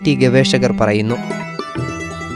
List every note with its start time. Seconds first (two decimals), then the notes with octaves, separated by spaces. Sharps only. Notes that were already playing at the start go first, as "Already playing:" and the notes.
Already playing: G3
1.09 G#3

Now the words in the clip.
ഗവേഷകർ പറയുന്നു.